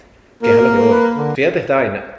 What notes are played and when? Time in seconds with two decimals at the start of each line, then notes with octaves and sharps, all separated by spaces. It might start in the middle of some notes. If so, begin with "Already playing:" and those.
0.43 A#3 A#4
0.89 B4
1.16 D3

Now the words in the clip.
que es a lo que voy. Fíjate esta vaina.